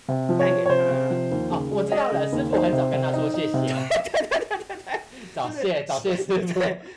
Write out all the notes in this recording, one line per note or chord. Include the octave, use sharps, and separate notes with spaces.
C3
F3
C#5
F3
C#5
C3 C5
C3
F3
D#2
C#3
G#3
G#3 D#5
C#3
D#2
D#4 C5
C3
C3
D#4
D#4
C3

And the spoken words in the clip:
带给他哦，我知道了，欸、师傅很早跟他说谢谢。对对对对对。早蟹，找蟹师傅，对，